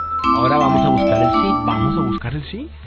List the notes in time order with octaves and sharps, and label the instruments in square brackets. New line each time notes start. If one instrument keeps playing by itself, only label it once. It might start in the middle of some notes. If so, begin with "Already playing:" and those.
Already playing: [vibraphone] E6
C6
A3 C4 E4 D6
D6
C6
G3 C4 E4 G5
E5
G5
A3 E4 D5
E5
G5
E6
A3 D4 D6
G3 E4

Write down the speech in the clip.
Ahora vamos a buscar el sí. Vamos a buscar el sí.